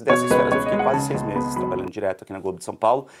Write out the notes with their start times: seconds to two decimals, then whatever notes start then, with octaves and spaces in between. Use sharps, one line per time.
0.10 B2 C#5
0.30 C#2 B4
0.52 C#2 C#5
0.66 D#5
0.73 G#3
0.79 F#5
0.93 C#3 A5
1.14 C#2
1.35 B3 B5
1.56 F#3 B5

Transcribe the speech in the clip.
Dessas férias eu fiquei quase seis meses trabalhando direto aqui na Globo de São Paulo,